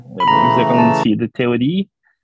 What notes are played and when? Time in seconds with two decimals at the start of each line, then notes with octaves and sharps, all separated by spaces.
0.20 B5
0.28 C#3 E3 A3 A#5
0.53 A#5
0.74 A#5
0.78 A5